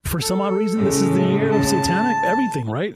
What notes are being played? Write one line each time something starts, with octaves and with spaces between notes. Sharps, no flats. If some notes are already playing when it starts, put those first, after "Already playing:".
A4
A2 C#3 G#3
A5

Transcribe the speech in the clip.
For some odd reason, this is the year of satanic everything, right?